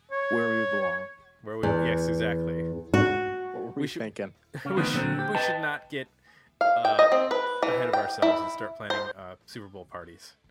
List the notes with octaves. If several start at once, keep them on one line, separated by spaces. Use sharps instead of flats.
C#5
E2
F#4
C#3 C#4
D2 D#3 F3 B3
A#2 D3 F#3 C4
G4
B4 D#5 G5 A5
F5
G5
D#5
C4
B4
E3
G5
E4
C5